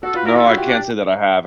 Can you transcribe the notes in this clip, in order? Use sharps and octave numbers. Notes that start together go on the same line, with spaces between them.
F#4 A4
F4 B4
E4 A#4
F4 A4
E4 F#4
G4
D4